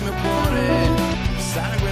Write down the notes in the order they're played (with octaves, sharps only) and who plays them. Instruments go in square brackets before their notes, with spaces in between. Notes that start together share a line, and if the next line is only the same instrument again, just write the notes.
[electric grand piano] F#4
E4
D4
[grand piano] B3 [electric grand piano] C#4
[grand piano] E4
E4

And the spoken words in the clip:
mio cuore, sangue